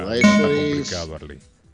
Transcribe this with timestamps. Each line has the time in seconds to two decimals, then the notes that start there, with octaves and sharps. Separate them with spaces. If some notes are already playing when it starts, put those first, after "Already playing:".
0.21 G#3 C#7